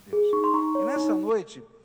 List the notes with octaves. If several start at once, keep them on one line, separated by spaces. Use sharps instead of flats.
G#4
D#4 C#6
C6
D#4 A#5 C#6
C#5
D#4